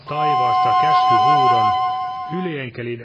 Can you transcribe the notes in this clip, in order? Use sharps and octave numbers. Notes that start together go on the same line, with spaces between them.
F#5 C6